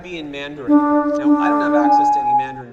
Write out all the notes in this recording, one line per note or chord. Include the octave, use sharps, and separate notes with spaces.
D4
D4
G#5